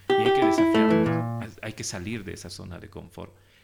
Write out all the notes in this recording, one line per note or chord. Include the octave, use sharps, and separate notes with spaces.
G4
G4
E4
E4
A3
E3
A#2